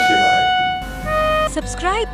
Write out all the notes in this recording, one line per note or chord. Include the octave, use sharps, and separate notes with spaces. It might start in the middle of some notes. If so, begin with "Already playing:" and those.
Already playing: F#5
D#5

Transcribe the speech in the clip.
शिवाय। Subscribe